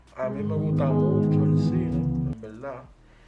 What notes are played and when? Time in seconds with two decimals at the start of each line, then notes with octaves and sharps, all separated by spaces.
0.23 G#3
0.39 G#2
0.56 D#3
0.73 B3
0.90 G#3
1.07 G#2
1.24 D#3
1.41 B3
1.58 E3
1.75 C#2
1.91 C#3